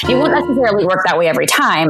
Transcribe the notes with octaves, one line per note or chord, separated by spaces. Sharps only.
E2 D3 F4 A#4 B5 F6